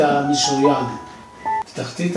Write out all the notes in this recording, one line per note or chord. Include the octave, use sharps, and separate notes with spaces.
F#5
G#5
B5
A5